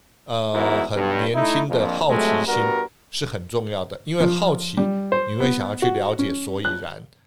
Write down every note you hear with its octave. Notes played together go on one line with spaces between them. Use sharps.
E2 G#2 E4 F#4 A#4
B1 G2
A3 D#4 E4
A#1 F2
C3 F#3 G#3 A3
G2 G3 B3 F#4 A#4
F3
G3
C5
B3
F#4
C#4
F#6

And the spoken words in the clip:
呃很年轻的好奇心是很重要的。因为好奇，你会想要去了解所以然